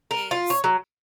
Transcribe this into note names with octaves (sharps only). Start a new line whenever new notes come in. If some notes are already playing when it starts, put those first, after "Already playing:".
A#4
F4
C#5
F#3